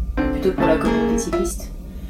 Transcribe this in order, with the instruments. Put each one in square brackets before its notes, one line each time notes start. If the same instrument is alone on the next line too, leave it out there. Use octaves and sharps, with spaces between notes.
[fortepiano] D3 C4
C#3 A3 A5
[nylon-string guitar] A#3 G#4 A#4
[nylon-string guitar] F4 [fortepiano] E5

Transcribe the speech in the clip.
plutôt pour la communauté cycliste.